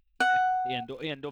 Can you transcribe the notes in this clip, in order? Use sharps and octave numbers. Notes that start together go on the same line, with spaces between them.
F#5